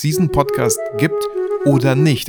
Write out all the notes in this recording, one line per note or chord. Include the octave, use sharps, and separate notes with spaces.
F#4
F#4
G#4
A4
E5
G#4
G#4
F#4
G#4
F#4
E4
E4
F#4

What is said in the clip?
diesen Podcast gibt oder nicht.